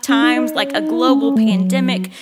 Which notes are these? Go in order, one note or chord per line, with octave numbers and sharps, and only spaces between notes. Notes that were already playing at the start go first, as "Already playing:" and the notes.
C#4
D#4
D#4
C#4
D#4
E4
C#4
C#4
A3
F#3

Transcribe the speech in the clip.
times like a global pandemic